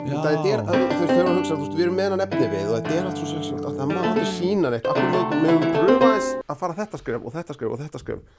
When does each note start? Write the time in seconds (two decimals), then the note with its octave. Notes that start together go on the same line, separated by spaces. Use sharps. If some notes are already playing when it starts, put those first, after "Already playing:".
Already playing: C3 E3 D4
0.73 G2 G3 C4
0.90 D4
1.09 C4
1.26 D4
2.31 E3 E4
2.85 G2 D3 A3
3.90 G3 G4
4.03 A3 A4
4.16 A3 A4
4.85 C5
4.95 D2 C3 A3 D4 D5
5.13 A3 A4
5.32 D4
5.48 E3 E4
5.62 E3 E4
5.74 A3 A4
5.88 C4 C5
6.01 C4 C5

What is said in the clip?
Já. er, þú veist, þau eru að hugsa, þú veist, við erum með hennan efni við og þetta er allt svo sexuált að það má aldrei sína neitt, akkur með, með pröfa eins að fara þetta skref og þetta skref og þetta skref?